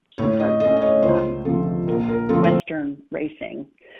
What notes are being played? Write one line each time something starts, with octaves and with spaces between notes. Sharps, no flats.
A2 C#5
D#5
A3 C#4 D#5
D#5
C#5
C#2 C5
C3 F3 A4
A#1 A#4
A#4
A2 F3 A3 C4 A4
C5